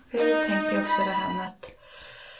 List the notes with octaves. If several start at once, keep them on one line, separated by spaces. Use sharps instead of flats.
D#4
B5